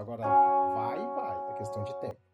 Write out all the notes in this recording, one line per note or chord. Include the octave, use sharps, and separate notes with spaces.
F#3 C#4 G#5